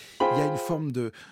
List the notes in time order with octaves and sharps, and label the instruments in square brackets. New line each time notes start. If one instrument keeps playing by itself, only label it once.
[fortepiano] F4 G#4 C5 G5 B5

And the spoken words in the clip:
Il y a une forme de